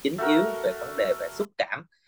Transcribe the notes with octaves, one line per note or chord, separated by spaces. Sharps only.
A3 F#4 A#4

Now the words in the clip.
chính yếu về vấn đề về xúc cảm